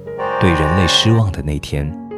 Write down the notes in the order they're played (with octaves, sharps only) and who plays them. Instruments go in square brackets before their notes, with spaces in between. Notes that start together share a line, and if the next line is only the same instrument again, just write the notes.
[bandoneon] G#3 F#4 D5 [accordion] C5 G5 A#5